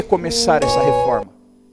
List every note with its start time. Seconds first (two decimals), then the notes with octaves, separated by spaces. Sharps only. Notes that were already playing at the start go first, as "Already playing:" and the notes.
0.21 A#3
0.62 B2 B4 C#5 G#5